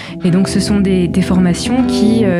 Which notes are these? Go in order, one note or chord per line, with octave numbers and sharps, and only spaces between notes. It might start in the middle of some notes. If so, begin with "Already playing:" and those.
E3
C3
E2
E2
E3
C3
E2
E2
B3
G3
A#2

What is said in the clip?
Et donc ce sont des, formations qui,